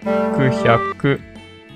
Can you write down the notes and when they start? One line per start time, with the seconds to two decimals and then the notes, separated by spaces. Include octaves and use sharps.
0.04 G3 A3
0.30 G3
0.56 G4